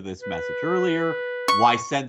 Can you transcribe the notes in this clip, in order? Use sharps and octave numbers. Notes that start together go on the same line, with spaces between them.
B4
C#6